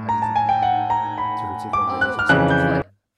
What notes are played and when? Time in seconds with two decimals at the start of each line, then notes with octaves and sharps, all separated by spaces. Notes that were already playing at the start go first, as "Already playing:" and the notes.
Already playing: A2
0.09 A#5
0.22 A5
0.36 G#5
0.49 G5
0.62 F#5
0.90 A#5
1.18 B5
1.73 D6
2.01 F#6
2.19 F6
2.29 F2 C#3 E3 F#6
2.50 G6